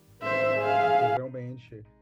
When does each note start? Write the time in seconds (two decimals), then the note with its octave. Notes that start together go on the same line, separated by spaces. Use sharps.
0.23 C5 E5
0.58 G#4 F5